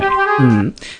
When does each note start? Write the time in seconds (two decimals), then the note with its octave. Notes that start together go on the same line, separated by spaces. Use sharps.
0.01 G4
0.09 C6
0.17 G4
0.26 G#4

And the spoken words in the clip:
はいはいはいうん。